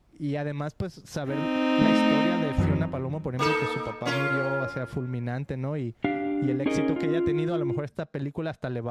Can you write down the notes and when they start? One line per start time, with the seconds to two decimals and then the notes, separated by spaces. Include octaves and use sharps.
1.30 C4 D#4
1.81 A3
2.58 F#2 E3 F#3
3.39 A#3 D#4 A4
4.05 C#4 F4 A#4
6.04 D4 G4 F5
6.66 C#4 D#4 G#4 A#4 D#5
6.96 F4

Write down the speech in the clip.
y además, pues, saber la historia de Fiona Palomo, por ejemplo, que su papá murió, o sea, fulminante, ¿no? Y, y el éxito que ella ha tenido, a lo mejor esta película hasta le va